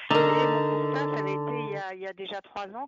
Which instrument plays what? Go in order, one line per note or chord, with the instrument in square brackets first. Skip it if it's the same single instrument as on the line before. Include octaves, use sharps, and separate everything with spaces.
[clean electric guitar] D3 [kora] D#4 A#4